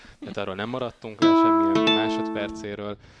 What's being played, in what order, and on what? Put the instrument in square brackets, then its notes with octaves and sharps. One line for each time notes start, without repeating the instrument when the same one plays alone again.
[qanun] E4
A3
A5